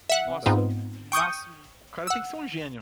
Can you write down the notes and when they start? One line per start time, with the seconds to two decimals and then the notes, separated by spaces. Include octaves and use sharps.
0.09 E5 F#5
0.46 G#2 B3 C4 D#4 F4
1.12 G5 C#6 D#6 G6
2.07 F#5 E6